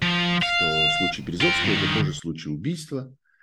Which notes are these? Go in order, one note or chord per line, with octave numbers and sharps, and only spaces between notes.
F3
F5
F4 G5
G2 D#3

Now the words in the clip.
что случай Березовского– это тоже случай убийства,